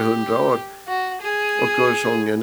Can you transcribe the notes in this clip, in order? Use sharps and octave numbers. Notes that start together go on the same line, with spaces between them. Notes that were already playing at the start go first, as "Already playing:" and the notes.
Already playing: G4
F#4
G#4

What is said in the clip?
hundra år. Och körsången